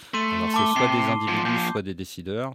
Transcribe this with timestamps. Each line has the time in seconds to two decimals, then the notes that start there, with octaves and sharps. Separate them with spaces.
0.14 A3 C6 D#7
0.54 A5 D6 G7
0.76 C3 C7
1.27 E2 F3
1.45 A#2 F3 G6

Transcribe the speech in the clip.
Alors c'est soit des individus, soit des décideurs.